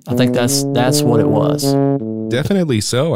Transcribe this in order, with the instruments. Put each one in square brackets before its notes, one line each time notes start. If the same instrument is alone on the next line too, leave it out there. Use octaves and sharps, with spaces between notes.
[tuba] B2
C#3
D3
C#3
A2